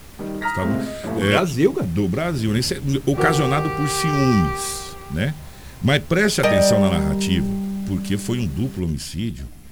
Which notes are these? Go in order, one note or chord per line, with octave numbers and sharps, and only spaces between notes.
D#3 G3
A#5 D#6 F6 A#6 B6
C#2 A2 C3 G#3 A3 C4
D#5
A1 D#2 A3
C#6
D2 F#4 G4 A#4
G3 A#4 D#5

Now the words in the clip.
Estado Do Brasil, cara. Do Brasil, né? Isso é ocasionado por ciúmes, né? Mas preste atenção na narrativa, porque foi um duplo homicídio.